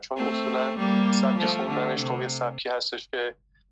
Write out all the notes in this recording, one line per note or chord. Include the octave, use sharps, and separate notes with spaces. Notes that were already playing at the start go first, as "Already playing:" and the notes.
A3 C4
G3 A#3
F3 A3
D3
C3